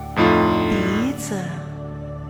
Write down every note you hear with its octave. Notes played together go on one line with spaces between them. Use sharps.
F2 A2 D#4 F4